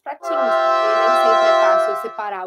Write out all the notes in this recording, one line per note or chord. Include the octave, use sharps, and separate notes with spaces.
F4 G4 C5 E5